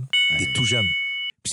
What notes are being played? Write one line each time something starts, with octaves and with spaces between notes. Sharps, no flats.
C#7 F#7